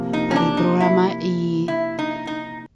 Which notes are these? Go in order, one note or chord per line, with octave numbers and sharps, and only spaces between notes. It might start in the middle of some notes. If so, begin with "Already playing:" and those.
Already playing: C3 F3 A#3
D#4
C#4
D4
D#4
E4
E4
D#4
D#4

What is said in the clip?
para el programa y,